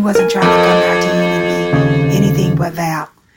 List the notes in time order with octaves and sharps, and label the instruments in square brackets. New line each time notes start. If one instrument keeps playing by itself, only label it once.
[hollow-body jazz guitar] A#4 G#5
[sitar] F2
[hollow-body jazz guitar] D#2 C#3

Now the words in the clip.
wasn't trying to come to our team and be anything but Val.